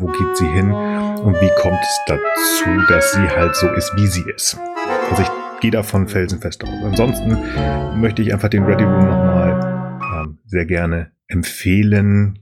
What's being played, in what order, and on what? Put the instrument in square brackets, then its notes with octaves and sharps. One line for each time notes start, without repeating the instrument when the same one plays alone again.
[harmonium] F#4
G#3
D5
G#5
[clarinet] G#4
E5
E4
E4
D#4
F6
C#5
D4
C5
E6
D5
[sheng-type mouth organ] F4
E4 G#4 B5 E6
B3 A4 A#4 C5 G5
A#3 B3 F#4 C6 E6
F#4 F5 C6
[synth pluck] G#1 G5
G1 E5
B1 F6
D2 C#3 A3
[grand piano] C2 C3 [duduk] F#3
[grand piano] C#6 D#6 D#7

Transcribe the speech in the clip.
Wo geht sie hin? Und wie kommt es dazu, dass sie halt so ist, wie sie ist? Ja. Also ich gehe davon felsenfest aus. Ansonsten möchte ich einfach den Ready Room noch mal ähm, sehr gerne empfehlen.